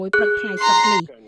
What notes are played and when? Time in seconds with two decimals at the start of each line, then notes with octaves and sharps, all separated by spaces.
0.13 G#4 F#6
0.59 A#5 C6